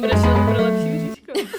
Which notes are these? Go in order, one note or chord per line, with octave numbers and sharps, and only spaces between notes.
A3
F#2 G#3
E2 G#3 B3
F#2 G#3 B3
G#2 A3
F#3 A3
E3